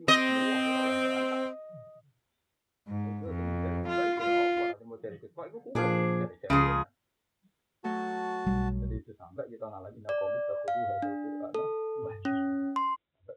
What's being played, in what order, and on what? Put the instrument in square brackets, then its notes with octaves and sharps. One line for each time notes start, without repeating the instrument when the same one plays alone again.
[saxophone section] C4 [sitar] D#5
[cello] G#2
F2
F4
F4
[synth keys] A#2 F3 [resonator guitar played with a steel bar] D4 G#4
[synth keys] C#2 [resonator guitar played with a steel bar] C#3 F3 G#4
[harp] F#3 A3 [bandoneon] F#4 A5
[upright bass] B1 [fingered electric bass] G3
[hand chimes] D5
F5
D4
A4
C#4
C6